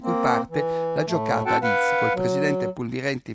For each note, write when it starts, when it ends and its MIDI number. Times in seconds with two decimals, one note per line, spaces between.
0.02 0.41 58
0.02 0.41 60
0.50 1.05 52
1.07 1.43 45
1.07 1.43 57
1.46 1.57 60
1.46 1.57 66
1.46 1.57 69
1.46 1.57 78
1.46 1.57 79
1.46 1.57 81
1.63 2.13 71
1.63 2.13 77
1.63 2.13 78
2.14 2.69 54